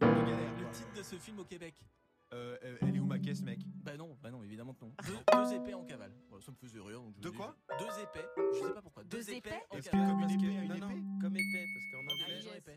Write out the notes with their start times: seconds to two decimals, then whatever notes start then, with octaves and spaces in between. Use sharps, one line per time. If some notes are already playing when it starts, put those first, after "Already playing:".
0.01 C2 A#2 D#3 E3
2.82 C#3 F#3 G3
5.28 B3 D#5
7.69 B4 C#5 D#5 A#5 B5
7.88 D#5 D#6
8.17 B4
8.37 E4 G4 G#4 A#4 C#5 A5
8.61 D4 F#4 A#4 B4
9.93 G3
11.39 C#7
12.10 G7